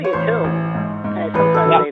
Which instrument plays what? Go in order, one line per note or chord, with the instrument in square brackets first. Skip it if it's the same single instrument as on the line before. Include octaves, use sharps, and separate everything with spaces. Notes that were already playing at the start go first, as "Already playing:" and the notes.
[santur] C#5
[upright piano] A1 [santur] C5
[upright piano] A1
G#2
G#2
[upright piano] A1 [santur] B4
[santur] A4
[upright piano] F#3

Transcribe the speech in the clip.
you too. Okay, sometimes Yep. they